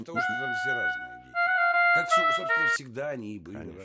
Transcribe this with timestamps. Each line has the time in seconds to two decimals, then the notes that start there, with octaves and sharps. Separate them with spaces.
0.16 F5
0.21 F#5
1.35 F5
1.47 F#5
1.58 F5
1.73 F5
2.12 E5
2.49 A#4